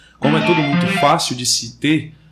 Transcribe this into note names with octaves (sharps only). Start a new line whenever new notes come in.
D3 A3
D#5 A5
F5
F3
G3
F5